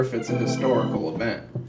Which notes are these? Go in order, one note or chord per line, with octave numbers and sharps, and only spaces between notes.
F5
C3 E3 A3 C4 G5
B5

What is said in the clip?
if it's a historical event.